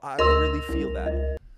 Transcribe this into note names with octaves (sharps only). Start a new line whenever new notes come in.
D2 A#4 D#5 C6 E6
C2
C#2 D#5